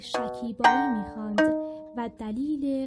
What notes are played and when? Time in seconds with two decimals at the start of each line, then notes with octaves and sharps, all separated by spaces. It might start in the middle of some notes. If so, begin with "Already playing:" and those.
0.14 B2
0.64 D3 F#5 G5 A#5
1.38 D#4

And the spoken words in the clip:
شکیبایی می‌خواند و دلیل